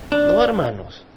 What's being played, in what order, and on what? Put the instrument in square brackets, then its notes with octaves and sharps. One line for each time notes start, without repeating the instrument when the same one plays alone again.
[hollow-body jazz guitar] D4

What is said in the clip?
No, hermanos.